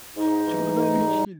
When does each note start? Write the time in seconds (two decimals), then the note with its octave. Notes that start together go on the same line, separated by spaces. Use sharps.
0.16 G#2 D#4
0.46 E3
0.76 G#2
1.06 G3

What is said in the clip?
Tipo do Danilo Gentili.